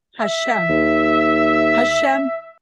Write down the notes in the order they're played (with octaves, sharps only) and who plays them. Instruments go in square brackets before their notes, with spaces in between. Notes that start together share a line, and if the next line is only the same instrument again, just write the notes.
[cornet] E5
[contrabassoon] D#2